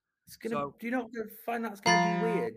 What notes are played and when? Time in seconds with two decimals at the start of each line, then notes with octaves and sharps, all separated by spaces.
1.86 F3 F5 A#5 B5 A6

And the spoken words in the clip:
It's gonna. So, do you not find that's going to be weird?